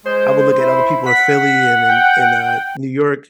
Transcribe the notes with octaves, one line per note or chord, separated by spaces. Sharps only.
G#3 C5
E4
F#5 B6
G5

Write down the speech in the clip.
I would look at other people in Philly and in, in uh, New York.